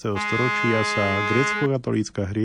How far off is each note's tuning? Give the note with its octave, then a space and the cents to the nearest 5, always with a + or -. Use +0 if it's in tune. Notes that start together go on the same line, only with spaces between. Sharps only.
G#3 +10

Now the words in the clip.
storočia sa grecko-katolícka